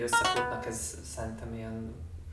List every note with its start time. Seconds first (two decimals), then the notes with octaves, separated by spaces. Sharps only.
0.13 A#4
0.24 F#4
0.36 B3